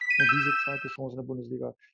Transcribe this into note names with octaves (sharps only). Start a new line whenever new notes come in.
B6
D#7
G6
E6
E7